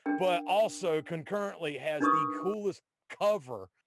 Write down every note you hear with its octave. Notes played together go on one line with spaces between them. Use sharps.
D4 A#4 G5
D4 D#4 A#4 B4 C#6 D#6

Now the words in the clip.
but also concurrently has the coolest cover